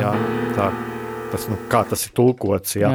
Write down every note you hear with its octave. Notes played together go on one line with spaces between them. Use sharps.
D#2 A#2 A3 B3 G#4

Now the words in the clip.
Jā, tā, tas, nu, kā tas ir tulkots, jā.